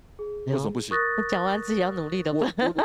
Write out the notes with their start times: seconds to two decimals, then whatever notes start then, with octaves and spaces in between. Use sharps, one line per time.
0.19 G#4
0.91 A#4 C#6 D#6 F#6 A6 A#6